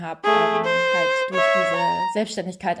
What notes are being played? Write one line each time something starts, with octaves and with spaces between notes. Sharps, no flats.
A3 G#4
C5
C#5 E5
A#5